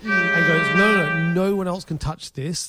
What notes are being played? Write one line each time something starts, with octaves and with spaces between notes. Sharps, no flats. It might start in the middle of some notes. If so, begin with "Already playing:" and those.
C#3 F#3 G#3 G4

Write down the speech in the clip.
Mm. and goes, no, no, no, no one else can touch this.